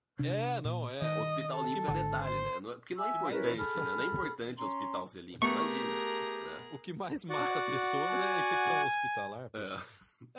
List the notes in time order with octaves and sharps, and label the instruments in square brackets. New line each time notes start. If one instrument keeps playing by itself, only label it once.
[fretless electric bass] C3 D4
A#2
[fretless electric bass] D#3 [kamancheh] D#5
[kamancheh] A4
[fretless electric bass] G#1 D3
[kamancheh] C5
[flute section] E5 G#5 E6
C#4 E4 A#4 B4
G#4 A4 B5 F6
C#4 A#5 C6
[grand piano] A3 B3 [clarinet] G4 [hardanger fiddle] G#4 A#4 [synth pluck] C#6
[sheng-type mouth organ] F#4 D5 F#5
[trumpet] G#5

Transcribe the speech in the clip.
É, não, é. Hospital limpo é detalhe, né? É, porque não é importante, mais... né? Não é importante o hospital ser limpo, imagina. Né? O que mais mata pessoas é a infecção hospitalar. É.